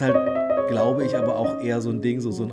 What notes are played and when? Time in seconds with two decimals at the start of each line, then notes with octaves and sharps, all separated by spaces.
0.09 C#5
0.14 C4 D#5
0.26 D#5
0.35 E5
0.50 D#5
0.57 G#3 C#5
0.79 C#5
1.00 D#3 C5
1.13 D#5
1.22 C#5
1.43 C#4 D#5
1.87 C#3
2.30 F#3